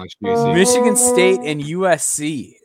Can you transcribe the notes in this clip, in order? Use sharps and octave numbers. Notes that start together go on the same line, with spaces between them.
A#3
B3
B3